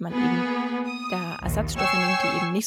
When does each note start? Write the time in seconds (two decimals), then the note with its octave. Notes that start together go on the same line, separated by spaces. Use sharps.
0.10 A#3 B3 G#4 B4
0.86 D#6
1.41 A#1 D#2
1.77 C#5 G5 G#5 C#6 E6 C7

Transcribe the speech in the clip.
man eben da Ersatzstoffe nimmt, die eben nicht